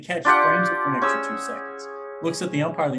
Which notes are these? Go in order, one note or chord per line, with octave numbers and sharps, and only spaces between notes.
D4 F4 G4 F#5
C#4 G#4 E6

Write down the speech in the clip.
catch, frames it for an extra two seconds, looks at the umpire, the